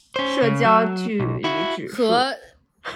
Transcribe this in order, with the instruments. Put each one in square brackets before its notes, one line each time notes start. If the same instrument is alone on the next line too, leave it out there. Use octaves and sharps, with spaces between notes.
[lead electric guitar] C#4 C5
C#3
F#3
B1
E4 F#4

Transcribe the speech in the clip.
社交距离指数和